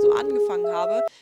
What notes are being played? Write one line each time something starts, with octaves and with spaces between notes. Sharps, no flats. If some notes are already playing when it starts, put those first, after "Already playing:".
Already playing: G#4
E5